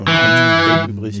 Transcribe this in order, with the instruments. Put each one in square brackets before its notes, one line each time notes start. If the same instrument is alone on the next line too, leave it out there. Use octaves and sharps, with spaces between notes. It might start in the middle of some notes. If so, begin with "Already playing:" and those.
[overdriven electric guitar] E3